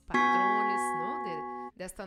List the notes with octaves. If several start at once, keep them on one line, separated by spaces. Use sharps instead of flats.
B3 F#4 G#5 C#6 G#6 B6